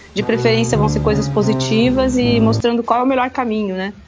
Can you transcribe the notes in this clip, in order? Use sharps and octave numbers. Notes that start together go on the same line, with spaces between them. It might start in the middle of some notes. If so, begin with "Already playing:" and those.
B2
D2
C#3
C3
C#2
A1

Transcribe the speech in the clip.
de preferência vão ser coisas positivas e mostrando qual é o melhor caminho, né?